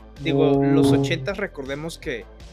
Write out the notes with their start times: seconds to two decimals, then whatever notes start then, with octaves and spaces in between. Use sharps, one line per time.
0.21 C#3
0.84 C3